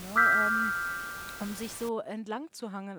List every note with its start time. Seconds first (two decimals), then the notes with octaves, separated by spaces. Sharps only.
0.16 D6 E6 F6 G6 B6